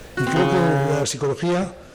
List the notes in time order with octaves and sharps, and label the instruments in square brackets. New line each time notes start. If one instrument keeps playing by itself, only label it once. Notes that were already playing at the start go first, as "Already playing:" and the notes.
[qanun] F#4
C4
C#3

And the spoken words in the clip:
y creo que la psicología